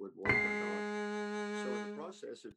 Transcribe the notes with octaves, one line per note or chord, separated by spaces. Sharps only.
G#3 B6 C7